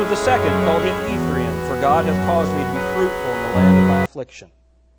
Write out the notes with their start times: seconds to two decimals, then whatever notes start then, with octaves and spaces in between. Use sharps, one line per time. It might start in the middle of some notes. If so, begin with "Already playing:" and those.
Already playing: A2 G#3 C#4 E4
0.25 F#2
1.07 E2 E3 B3 F#4
1.90 F#2
2.73 F#3 C#4 G#4 B4
3.55 F#2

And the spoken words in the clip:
of the second called he Ephraim, for God hath caused me to be fruitful in the land of my affliction.